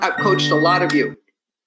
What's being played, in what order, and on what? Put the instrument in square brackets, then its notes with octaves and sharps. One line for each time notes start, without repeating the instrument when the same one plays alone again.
[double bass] D3 [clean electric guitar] B3 D4 A4 [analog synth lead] A#6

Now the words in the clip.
I've coached a lot of you.